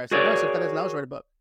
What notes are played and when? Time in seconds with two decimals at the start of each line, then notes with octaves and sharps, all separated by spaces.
0.11 F#4 G#4 A#4 C#5 D5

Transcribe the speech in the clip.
I said, no, I spent $5,000 to write a book.